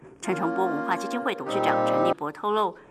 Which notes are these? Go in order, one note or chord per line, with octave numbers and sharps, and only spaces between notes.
A#3 C#4 F4
A#2 G3 C4 D#4 G4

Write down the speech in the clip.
陈澄波文化基金会董事长陈立博透露，